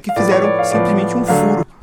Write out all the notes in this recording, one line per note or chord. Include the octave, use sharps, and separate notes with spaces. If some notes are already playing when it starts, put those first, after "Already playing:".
F5
A2 F3 B3 D5
C#5
D5
F5
A2 F3 B3 D5
D3 F#3 A3 D4 F5